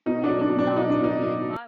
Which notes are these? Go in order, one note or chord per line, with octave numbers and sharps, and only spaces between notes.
B2 D#4
D4
F#3
D4
B2
D4
F#3 D#4
D4
B2 D#4
F#3